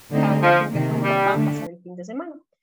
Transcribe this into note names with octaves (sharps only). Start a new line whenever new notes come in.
D3 A3 C4 D#4
F3
C3 D#3 A#3
G3
D3 A3